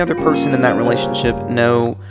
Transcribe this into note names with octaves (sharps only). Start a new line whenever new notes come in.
F4
C#3 G3 A#3 C#4 F4 G4
A#4
C5
C5
C#3 G3 A#3 C#4 F4 C#5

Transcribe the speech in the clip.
other person in that relationship know